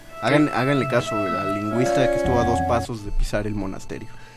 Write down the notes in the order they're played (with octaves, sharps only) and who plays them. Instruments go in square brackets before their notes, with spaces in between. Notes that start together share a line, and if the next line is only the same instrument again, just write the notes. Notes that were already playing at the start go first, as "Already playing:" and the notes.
[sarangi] E5
E5
[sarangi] C#4 [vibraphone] F4 D5 F5
[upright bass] F2 [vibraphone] F#5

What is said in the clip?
Hagan, háganle caso al lingüista que estuvo a dos pasos de pisar el monasterio.